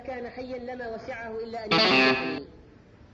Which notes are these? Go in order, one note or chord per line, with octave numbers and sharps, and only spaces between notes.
E3
A3
F#3
C3